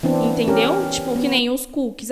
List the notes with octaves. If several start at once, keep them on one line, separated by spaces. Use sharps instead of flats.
E3 B3 C4 D4
C#4 G4 A#4
B3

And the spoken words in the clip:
Entendeu? Tipo, que nem os cookies.